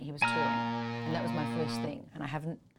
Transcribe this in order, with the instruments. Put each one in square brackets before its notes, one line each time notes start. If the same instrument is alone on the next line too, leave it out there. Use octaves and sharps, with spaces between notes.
[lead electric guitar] A#2 [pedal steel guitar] G#5 A#5 F6